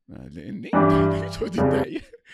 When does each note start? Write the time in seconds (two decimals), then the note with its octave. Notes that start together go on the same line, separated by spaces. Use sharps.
0.73 G2 E3 G3 D4 G4
1.58 F2 C#3 G3